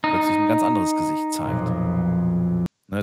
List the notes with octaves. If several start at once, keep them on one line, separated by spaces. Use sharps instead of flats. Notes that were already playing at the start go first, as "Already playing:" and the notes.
D#4
B1 F2 A#2